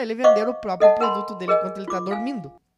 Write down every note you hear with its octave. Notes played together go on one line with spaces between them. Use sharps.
C5 D#5 F5 F#5 C#6 D6
A4 D#5 F#5 A5
A#4 F#5 G#5 B5 C6
G#4 A#4 D#5 G#5
F4 D6
F5 G#5